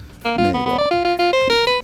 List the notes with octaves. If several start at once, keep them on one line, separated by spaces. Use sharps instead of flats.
A#3
F4
B3
B3
D5
F4
F4
F4
C5
A#4
B4